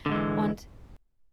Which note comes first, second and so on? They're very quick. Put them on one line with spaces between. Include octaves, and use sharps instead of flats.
D3 G#2 G#3 E3